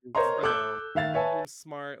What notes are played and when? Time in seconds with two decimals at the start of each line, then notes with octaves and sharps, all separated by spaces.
0.15 A#4 C5 C#5 D#5 A#5 C6
0.43 A4 D6 E6 F#6 G6
0.95 D#3 E5 F5 A6
1.14 B4 C#5 E5 G#5 A5